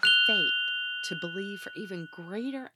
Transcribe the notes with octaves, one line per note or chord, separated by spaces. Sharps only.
F#6 F7 G7